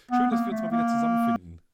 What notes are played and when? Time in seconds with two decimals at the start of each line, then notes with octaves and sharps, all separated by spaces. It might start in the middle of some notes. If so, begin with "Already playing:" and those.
0.12 B3
0.31 A#3
0.51 A3
0.71 A#3